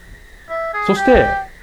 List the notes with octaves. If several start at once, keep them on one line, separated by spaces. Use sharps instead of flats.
E5
G#4
G4 G5